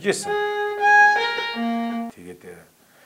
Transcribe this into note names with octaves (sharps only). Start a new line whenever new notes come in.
G#4
G#5
A#4
A#3